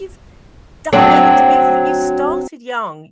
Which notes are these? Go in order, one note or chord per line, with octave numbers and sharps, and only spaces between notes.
F#3 C4 D4